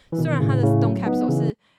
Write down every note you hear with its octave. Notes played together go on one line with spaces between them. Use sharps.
E3
B2 D#3
A2 C#3
A2 C#3
F#3 A3
B3 D#4
C#3 E3